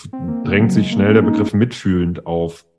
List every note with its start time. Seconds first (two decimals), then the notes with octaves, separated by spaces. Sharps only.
0.13 C4
0.28 A#3
0.44 C#3
0.60 F#3
0.75 G#3
0.92 A#3
1.07 C#4
1.23 D#4